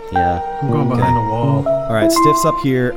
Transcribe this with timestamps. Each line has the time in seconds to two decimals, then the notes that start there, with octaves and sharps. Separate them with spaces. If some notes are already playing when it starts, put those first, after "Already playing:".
0.16 G5
0.69 A#2
1.02 A#5
1.43 C#3
1.66 E5
2.02 E4
2.16 C6